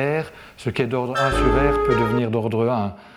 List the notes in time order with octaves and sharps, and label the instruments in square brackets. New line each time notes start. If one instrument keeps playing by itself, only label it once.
[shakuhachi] C#5 [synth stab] E6 G6 A6
[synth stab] G#1 D4 A4 [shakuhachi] G#4
[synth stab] A#4